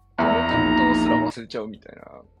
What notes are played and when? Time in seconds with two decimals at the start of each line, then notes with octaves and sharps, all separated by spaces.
0.19 E2 E5 A#5
0.53 A#1 A#2 D#4